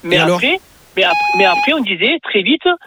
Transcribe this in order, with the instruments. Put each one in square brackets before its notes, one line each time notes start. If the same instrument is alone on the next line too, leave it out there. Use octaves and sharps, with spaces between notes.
[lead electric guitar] G#5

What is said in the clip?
Mais Et alors après, mais après, mais après, on disait très vite,